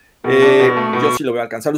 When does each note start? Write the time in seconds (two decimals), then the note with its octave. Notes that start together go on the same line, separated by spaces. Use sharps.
0.24 B2
0.42 D4
0.60 B2
0.77 A3
0.93 B2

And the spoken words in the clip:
eh, yo sí lo veo alcanzable.